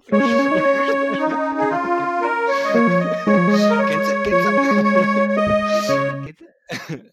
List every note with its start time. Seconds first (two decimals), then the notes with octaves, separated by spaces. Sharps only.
0.12 G#3 C#5
0.20 C#4
0.26 A#3
0.39 C#4
0.51 D#4
0.65 C#4
1.18 D#4
1.58 G#4
1.70 F4
2.22 A#4
2.48 C#5
2.65 D#5
2.75 A#3 C#5
2.87 F3
3.00 D#5
3.27 G#3 C#5
3.37 F3
3.48 G#3
3.53 D#5
3.71 A#4
3.79 C#5
4.26 G#3
4.31 F3 C#5
4.44 G#3
4.58 C#4
4.71 G#3
4.84 C#5
5.29 C#5
5.37 D#5
5.88 C#3 C#5